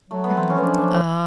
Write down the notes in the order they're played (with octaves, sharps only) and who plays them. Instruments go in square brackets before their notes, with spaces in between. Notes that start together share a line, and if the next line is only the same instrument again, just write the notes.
[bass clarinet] F#3 [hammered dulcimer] A3
[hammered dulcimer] B3
C4
C#4
[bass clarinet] E3
[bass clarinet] F3 [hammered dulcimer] D4